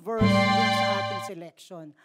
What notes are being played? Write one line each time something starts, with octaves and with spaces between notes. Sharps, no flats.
A2 G3 A3 D5 G5 C6